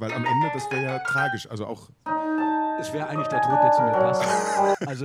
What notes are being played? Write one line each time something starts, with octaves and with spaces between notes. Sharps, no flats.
D#4
A#5
D4
G#4
G#5
F#5
F6
G5
D#4
A5
D#5
G#5
D4
A#4
F#3
G#3
G3